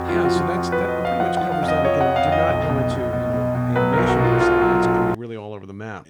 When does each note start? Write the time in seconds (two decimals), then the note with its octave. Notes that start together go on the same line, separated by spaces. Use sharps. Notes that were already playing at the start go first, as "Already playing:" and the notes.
Already playing: F2 F#4
0.09 F4
0.14 F3
0.25 F#4
0.36 F3 F#4
0.57 F2
0.72 B4
0.79 F3
0.88 D#5
0.99 F3
1.05 F5
1.20 F3 F#5
1.37 F3 F#5
1.52 F5
1.63 F2
1.68 D#5
1.84 F3 C#5
2.01 F#5
2.06 F2
2.16 F5
2.26 F2
2.32 D#5
2.48 B1
2.69 B2
2.91 B2
3.13 B2
3.33 B2
3.55 B2
3.76 F#3 B4
3.93 B1 A#4
4.09 F#4
4.19 B2
4.24 F4
4.40 B1 F4
4.61 F#3
4.82 B1